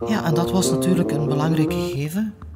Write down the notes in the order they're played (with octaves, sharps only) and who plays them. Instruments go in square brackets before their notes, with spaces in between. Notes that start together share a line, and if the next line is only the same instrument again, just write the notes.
[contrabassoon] A#2
A#2
C3
G2
A2
A#2
C3
D#3
D#3
F3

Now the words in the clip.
Ja, en dat was natuurlijk een belangrijk gegeven,